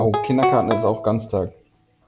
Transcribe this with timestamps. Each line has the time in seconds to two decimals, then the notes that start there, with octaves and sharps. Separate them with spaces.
0.14 G#4
0.43 F#4
0.71 E4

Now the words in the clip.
oh, Kindergarten ist auch Ganztag.